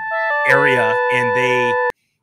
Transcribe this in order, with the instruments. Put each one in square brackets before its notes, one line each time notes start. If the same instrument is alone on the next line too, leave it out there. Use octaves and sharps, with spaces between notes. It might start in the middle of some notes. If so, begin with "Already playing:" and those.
Already playing: [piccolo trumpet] A5
[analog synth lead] E5
D5
B4
[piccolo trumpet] A5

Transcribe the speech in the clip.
area, and they